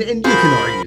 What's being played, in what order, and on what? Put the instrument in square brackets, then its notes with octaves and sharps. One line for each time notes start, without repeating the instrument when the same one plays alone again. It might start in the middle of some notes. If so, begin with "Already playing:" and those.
[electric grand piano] F4 F#4 G#4 [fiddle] A#4 B5 [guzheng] C5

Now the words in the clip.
and you can argue